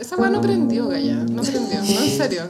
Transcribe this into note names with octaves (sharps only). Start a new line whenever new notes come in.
A#3
A#2
A#2
C#4
C#4
A#2
A#2
C#4
G4
G3
G3
C#3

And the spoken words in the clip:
Esa weá no prendió, Gaya. No prendió. No, en serio.